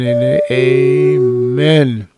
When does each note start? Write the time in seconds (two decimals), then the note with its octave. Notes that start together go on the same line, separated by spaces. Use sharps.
0.06 D5
0.53 F#4